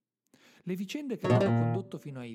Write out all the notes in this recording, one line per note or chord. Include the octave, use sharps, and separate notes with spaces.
F#3
B2
G#3
G3
A#2